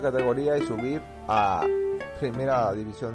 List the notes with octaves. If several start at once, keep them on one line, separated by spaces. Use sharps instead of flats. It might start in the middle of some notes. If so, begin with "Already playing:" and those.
F#4
E4
F5
G#5
G4
C#5
C2